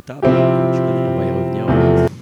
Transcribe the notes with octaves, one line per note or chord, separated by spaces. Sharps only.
C3 F3 C4 E4 G4
E2 C3 F3 A3